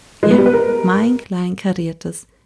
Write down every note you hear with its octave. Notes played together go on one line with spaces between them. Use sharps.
G#3
B3
G3
B4
A#4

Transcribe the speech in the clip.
Ja, mein klein kariertes